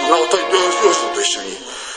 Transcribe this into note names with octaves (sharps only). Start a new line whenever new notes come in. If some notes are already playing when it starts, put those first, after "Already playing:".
Already playing: F4
B2 G#3 D#4 F4 A#4 C#5